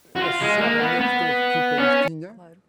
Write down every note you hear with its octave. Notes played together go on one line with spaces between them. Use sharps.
F#4
F4
G#3
A#3
B3
B3
C#4